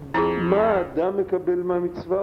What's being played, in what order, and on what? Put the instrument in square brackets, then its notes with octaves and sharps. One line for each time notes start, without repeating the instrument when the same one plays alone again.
[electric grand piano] F2 [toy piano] E4 G#4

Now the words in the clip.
מה האדם מקבל מהמצווה?